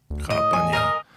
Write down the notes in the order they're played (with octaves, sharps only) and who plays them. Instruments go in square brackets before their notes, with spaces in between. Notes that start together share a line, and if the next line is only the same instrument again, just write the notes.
[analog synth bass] D2
[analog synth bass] A2 [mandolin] D#5
[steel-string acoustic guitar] G#5
[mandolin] A#4 D#5 F6